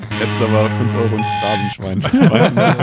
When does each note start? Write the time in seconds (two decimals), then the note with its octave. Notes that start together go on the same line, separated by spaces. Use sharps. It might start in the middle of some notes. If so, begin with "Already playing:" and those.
0.11 G#2
1.19 B1 G#5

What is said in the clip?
hättest du aber 5 Euro ins Phrasenschwein.